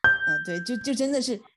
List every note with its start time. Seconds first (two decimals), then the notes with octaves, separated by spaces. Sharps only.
0.04 G6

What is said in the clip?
呃，对，就就真的是